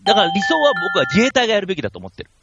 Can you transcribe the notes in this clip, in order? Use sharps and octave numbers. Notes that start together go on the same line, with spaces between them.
G5 G7
A6
F6
C7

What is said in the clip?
だから理想は僕は自衛隊がやるべきだと思ってる。